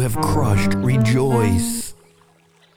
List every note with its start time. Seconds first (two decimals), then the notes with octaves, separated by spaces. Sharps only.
0.16 G2 D#3
0.54 G3
0.92 A3
1.30 A#3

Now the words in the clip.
have crushed rejoice.